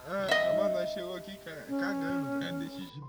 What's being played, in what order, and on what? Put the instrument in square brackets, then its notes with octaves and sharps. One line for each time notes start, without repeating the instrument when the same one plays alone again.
[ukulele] D#5 E5
[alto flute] C#4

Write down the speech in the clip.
Ah, mano, nós chegou aqui ca- cagando, velho. É desse jeito.